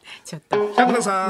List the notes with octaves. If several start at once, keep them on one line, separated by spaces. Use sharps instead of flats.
G#3
B3
A#3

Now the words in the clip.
ちょっと。百田さん。